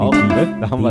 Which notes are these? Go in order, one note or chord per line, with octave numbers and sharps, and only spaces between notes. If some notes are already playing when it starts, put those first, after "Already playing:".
Already playing: C#3 G#3 C#4 F#4
D4
E4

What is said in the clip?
auch, Definitiv. ne? da haben wir.